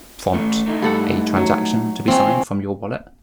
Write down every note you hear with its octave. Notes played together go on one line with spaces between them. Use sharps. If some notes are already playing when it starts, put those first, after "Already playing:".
A2 A3 C#4
A3 D#4 E4
G2 A4 F#5
F#3
E3 C4 C#4 F4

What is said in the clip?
prompt a transaction to be signed from your wallet,